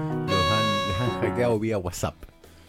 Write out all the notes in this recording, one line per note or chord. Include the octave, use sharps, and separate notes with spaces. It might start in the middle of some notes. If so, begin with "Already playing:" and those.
Already playing: D#3
B2
C#5
F#2
F#2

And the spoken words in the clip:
los han, les han hackeado vía WhatsApp,